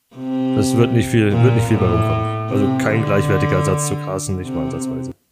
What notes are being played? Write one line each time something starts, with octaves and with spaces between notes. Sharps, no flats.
C3
A#2
A2
C3
D3
C3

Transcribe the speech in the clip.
das wird nicht viel, wird nicht viel bei rumkommen. Also kein gleichwertiger Ersatz zu Carson, nicht mal ansatzweise.